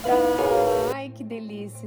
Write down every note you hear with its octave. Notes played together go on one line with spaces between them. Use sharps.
D#4 E4 B4 F5
F#4 G#4 A#4 B4 C#5 F5